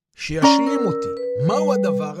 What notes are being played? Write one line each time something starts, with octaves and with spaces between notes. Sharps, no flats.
C#4 D5 A#5
A#4 E6
B4
G3 B4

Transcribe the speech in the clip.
שישלים אותי. מהו הדבר